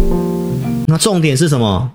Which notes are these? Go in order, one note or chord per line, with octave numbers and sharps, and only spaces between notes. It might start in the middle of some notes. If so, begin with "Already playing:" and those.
Already playing: D#2 D#3 F3 G3 A#3
F3
C2 C3 D#3
A#3